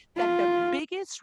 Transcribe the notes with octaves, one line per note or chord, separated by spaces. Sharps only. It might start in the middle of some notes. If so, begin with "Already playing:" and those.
F4